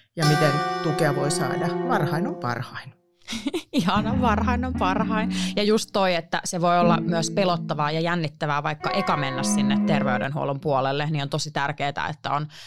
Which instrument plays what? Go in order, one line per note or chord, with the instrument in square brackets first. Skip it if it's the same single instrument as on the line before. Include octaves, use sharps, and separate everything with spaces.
[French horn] F3 [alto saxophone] F#4 [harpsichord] G4 F#5
[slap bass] F1 G#3 A3 D4
E2 G#3 C4
A#3 C#4
F#3 D4
[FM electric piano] E3 A3
[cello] F#4 C5
G#3 E4
C5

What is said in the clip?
ja miten tukea voi saada. Varhain on parhain. Ihana, varhain on parhain. Ja just toi, että se voi olla myös pelottavaa ja jännittävää vaikka eka mennä sinne terveydenhuollon puolelle, niin on tosi tärkeää, että on,